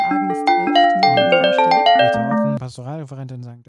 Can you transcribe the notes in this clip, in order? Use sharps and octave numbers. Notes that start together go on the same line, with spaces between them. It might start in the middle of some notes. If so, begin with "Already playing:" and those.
Already playing: G5
D4
A4
F4 G5
D4
F5
D4
A4 G5
C4 D5
C5
C4 D5
A4 A5
G5
A4
F5
C4 D5
A3
A3